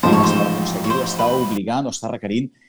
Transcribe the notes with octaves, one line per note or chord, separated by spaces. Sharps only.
A1 G#2 F3 C5
C#5
C5
C#5
C5
B4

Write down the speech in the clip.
primes per aconseguir-ho, està obligant o està requerint